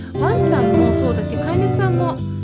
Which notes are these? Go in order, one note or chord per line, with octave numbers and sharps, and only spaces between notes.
C3 G4
F4
G3
E4
G3
F4
F2 E4
F2
D4
F2
B2 D4
B2
B2
C4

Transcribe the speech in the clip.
ワンちゃんもそうだし飼い主さんも